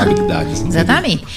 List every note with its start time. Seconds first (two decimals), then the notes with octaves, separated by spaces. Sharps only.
0.06 G#3 G#4
0.30 D4
0.53 A2